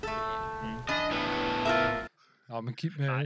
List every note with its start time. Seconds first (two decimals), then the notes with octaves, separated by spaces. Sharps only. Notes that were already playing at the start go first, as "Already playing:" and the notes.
0.03 A3 A4
0.89 E3 D4 D#5
1.11 A2 A3 B3
1.65 F4 A#4 E5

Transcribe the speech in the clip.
Genialt. Mm. Nå, men Kim, Nej.